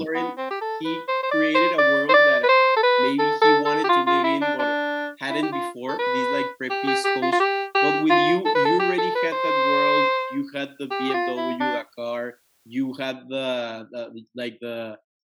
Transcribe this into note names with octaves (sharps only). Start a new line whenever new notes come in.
B3
C4
G4
A4
B4
C5
C5
D5
C5
D5
C5
D5
B4
C5
A4
B4
A4
A4
A4
G4
F4
F4
E4
D4
D4
E4
G4
F4
A4
B4
G4
G4
G4
F4
F4
G4
G4
F4
A4
B4
A4
G4
A4
B4
C5
G4
G4
F4
E4
D4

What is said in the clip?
Lauren, he created a world that maybe he wanted to live in, but hadn't before. These like preppy Coast but with you, you already had that world. You had the BMW, the car. You had the, the like the